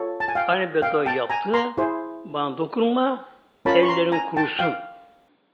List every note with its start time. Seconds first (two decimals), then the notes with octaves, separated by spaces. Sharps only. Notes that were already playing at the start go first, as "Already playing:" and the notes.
Already playing: F4 A4 C#5
0.20 A5
0.28 G#5
0.35 F5 G5
0.82 F5 G5
1.06 G5 A5
1.30 G#5 A#5
1.54 A#5 C6
1.77 E4 G#4 C5
3.65 C#4 F4 A#4 C#5 A5 B5
3.83 C#6
3.88 A#5 C6
4.12 G#5 A#5
4.37 G5 A5
4.59 F5 G5